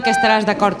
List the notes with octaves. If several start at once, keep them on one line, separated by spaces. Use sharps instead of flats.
G5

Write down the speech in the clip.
que estaràs d'acord